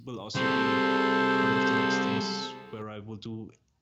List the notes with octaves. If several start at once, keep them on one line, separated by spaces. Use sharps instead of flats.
G3 C4 G#4 A4 C5